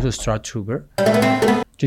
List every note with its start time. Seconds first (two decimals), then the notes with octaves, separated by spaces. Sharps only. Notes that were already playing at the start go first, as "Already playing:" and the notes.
0.98 G3
1.06 A3
1.14 B3
1.22 C4
1.42 A3
1.48 B3